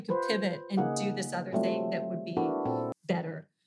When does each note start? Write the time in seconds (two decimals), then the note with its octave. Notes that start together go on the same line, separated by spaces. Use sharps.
0.09 F4 B4 C5
0.77 C#3 A#3 D#4 G#4 F#5
1.52 F#3 G3 A3 C4 F4
2.37 B3 D4 E4 F#4 A4 A#4
2.65 A#2 C4 A4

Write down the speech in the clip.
could pivot and do this other thing that would be better